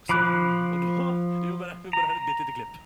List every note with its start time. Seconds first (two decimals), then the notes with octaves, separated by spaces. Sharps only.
0.09 F3 B5 D6 F#6
1.93 A#5